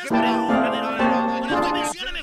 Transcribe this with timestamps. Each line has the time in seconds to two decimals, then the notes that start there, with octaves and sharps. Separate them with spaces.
0.10 A#3 E4 G4 B4 G5 A5
0.48 A3 C4 G#4 D5 F5
0.99 A#3 C4 G4 C5 C#5 A5
1.50 D4 F4 G#4